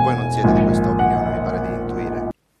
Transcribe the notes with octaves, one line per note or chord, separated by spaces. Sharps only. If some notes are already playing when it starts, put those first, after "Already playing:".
Already playing: E1 E2 B2 G#3 G#5
A#1 G#2 D#3
F#5